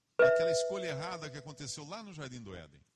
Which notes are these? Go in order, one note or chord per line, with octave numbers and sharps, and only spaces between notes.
B4 E5